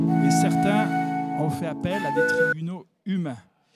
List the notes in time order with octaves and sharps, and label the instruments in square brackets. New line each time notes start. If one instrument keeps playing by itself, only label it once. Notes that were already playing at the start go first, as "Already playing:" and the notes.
Already playing: [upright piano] C#3 E3 A3
[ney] F#5
A5
B4
B4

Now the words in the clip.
et certains ont fait appel à des tribunaux humains.